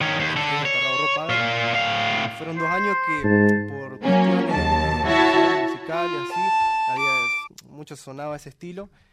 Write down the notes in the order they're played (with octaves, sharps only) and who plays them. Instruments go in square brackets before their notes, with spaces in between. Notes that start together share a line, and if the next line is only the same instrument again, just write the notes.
[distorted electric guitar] D#3 C#4
D#2
D3 A4
C#5
A#2 F4
A2 F5
[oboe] C5
[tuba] G#2 [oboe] A5
[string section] F#3 A#3 C#4
D#2 A5
E4 F#4 C#5 E5 A5
[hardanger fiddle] F4
A5
D6